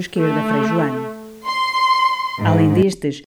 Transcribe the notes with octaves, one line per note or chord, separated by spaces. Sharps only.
A3
C6
G#2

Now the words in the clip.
esquerda Frei Joana. Além destes,